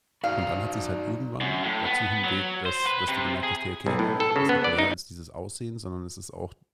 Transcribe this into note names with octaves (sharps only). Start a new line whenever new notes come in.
D#4 F#4 D5 F5
F#2
A2
B3
F#3
C5
B4
C3
G#4
B1
A2
A4
C#3
B3
D5
D#4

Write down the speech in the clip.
und dann hat sich halt irgendwann dazu hinweg, dass, dass du gemerkt hast, hey, okay, es gibt mehr als dieses Aussehen, sondern es ist auch